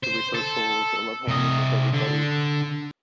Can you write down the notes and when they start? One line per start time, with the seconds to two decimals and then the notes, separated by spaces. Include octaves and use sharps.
0.04 C5
0.35 A4
1.28 C3 D#5
1.94 D3